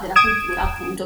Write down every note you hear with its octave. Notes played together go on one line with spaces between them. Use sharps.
D#6 G#6 D7 E7